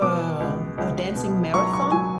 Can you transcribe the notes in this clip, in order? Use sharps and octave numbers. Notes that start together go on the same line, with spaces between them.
B2 D6
C#2
C#2
B2
F#3 C#6
C#6
F#3 G#5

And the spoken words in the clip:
a, a dancing marathon.